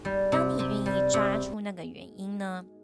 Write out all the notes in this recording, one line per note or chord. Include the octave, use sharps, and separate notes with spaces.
G3
C3
C3
G3
C3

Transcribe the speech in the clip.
当你愿意抓出那个原因呢，